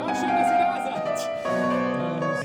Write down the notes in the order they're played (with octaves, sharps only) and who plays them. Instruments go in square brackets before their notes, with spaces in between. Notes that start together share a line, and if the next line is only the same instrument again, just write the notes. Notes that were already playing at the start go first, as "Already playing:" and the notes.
Already playing: [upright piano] B2 G3 C4 D#4
F#5 G#5
F5 G5
F#5
F5 G5
D#5
D5 E5
B2 F#3 B3 C#5 D#5
C#5
C5 D5
C#5